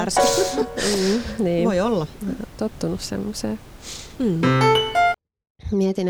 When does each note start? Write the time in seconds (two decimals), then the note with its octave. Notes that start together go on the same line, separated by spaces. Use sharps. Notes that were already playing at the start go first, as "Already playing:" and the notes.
0.16 A#4 C#5 D5 F#5 B5
4.43 C3
4.61 A4
4.75 F#7
4.95 F5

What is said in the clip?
ärsy. mm, niin. Voi olla. Mä tottunut semmoiseen. Mm. Mietin,